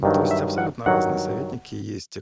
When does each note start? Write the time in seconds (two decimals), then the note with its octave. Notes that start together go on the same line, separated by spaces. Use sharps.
0.03 G2 D#3 F#3
0.31 E5
0.58 F#5
0.86 G2 D#3 F#3 F#5